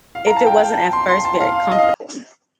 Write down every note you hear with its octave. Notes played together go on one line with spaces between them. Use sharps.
F5
A#5
A5
G5
C6
C6
A5
F5
D#5
F5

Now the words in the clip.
if it wasn't at first very comfortable.